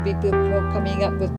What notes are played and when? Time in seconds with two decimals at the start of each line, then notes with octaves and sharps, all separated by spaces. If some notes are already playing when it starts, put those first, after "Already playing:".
Already playing: E2 D3
0.32 E2 G4
0.78 A3
1.22 C3